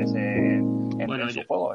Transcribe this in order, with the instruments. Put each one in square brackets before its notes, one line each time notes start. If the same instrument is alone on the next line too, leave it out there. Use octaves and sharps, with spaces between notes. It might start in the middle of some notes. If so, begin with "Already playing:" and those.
Already playing: [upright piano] A#2 G#3 C4 D#4
A#2 G#3 C4 D#4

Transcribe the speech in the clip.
ese en, Bueno, en su yo- juego.